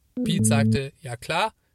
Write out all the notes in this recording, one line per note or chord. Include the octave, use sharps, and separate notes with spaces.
B3
A3
G3
A2 A3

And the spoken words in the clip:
Pete sagte, ja klar,